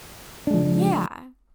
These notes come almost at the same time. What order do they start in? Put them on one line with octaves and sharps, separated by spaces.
D4 G#3 F3 C#3